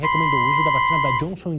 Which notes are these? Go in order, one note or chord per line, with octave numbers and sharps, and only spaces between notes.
B5 C6